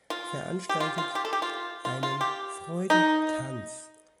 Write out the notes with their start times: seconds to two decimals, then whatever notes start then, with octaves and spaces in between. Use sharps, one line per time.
0.10 F4
0.69 G4
0.80 F4
0.98 F4
1.15 G4
1.25 A4
1.33 G4
1.42 F4
1.85 F4
2.03 F4
2.21 G4
2.90 D#4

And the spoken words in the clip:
veranstaltet einen Freudentanz,